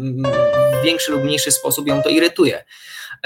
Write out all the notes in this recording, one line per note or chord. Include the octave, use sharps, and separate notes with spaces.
C#5
D5
D5
C5
C5
D#5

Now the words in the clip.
w większy lub mniejszy sposób ją to irytuje.